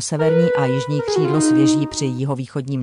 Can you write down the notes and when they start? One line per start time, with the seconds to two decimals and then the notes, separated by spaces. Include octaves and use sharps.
0.19 A#4
0.29 B4
0.99 A#4
1.08 G#4
1.16 F#4
1.24 F4
1.34 D#4